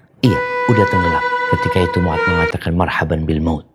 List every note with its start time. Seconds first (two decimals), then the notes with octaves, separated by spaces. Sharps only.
0.27 B4
2.13 A#4